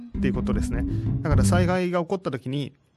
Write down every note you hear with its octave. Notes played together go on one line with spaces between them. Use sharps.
G3
G#3
B3
C#4
A2
C#3
G2
C#3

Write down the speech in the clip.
っていうことですね。だから災害が起こった時に、